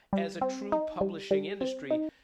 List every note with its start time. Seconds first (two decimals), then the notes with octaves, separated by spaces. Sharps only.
0.13 G3
0.41 C4
0.72 D#4
1.01 G3
1.31 G3
1.61 C4
1.91 D#4